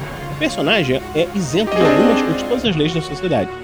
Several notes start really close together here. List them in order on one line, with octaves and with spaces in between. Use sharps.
G4 D#5 G#4 C4 D4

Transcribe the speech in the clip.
O personagem é isento de algumas ou de todas as leis da sociedade.